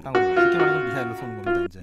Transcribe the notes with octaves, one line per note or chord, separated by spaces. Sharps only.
F#4
F4
F#4
F4